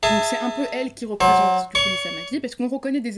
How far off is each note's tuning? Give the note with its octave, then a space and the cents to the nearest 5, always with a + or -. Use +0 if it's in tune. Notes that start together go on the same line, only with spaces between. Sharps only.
G#4 +0 E5 +0 A5 +30
F#3 +0 C5 +30
C#5 +40 C#6 +15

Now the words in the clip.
Donc c'est un peu elle qui représente du coup Lisa Maki parce qu'on reconnaît des